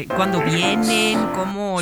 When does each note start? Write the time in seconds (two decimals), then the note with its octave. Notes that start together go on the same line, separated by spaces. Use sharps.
0.10 A1 A2 C5
0.25 G4
0.36 A4
0.62 F1 F2 D3 F4
0.88 F4
1.13 F1 F2 C3 D4